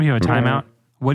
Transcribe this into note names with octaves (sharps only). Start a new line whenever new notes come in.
F2
D#3
C3
A#2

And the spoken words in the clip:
if you have a timeout, what